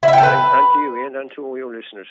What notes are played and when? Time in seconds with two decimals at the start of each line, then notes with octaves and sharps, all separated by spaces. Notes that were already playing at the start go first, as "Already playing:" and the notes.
0.03 E4
0.08 E5
0.13 G5
0.18 A4
0.23 B4